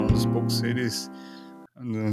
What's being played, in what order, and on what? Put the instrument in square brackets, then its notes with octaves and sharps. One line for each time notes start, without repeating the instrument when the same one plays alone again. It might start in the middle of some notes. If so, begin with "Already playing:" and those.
Already playing: [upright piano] E3 G3 C4
[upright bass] A#2